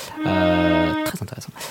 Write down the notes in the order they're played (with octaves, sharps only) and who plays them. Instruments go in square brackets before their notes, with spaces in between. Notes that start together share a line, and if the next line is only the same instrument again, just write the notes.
[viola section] D#4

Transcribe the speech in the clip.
Euh, très intéressant.